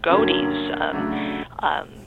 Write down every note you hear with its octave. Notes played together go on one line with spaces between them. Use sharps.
G2 D3 F#3 A#3 C#4
C#3 F#3 A3 D4 F#4